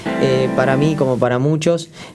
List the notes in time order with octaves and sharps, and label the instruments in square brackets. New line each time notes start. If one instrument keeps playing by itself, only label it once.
[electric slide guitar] E3 A3 C4 [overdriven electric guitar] G3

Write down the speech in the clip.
eh, para mí como para muchos